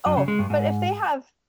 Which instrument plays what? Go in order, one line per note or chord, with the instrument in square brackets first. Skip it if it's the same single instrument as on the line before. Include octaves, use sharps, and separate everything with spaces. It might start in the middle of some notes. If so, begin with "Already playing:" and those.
[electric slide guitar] F#2
C#3
G#3
G2
G#2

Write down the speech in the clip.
Oh, but if they have